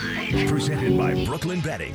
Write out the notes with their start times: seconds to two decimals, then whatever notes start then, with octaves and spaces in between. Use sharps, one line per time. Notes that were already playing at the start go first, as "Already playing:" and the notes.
Already playing: G#3 B3 E4 A4
0.30 C3 F3 A#3 D4 G4
0.86 C#3 F#3 A#3 C#4 F#4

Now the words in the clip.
Presented by Brooklyn Betting.